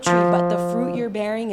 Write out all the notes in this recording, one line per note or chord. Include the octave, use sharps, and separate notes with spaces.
F3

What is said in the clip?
tree, but the fruit you're bearing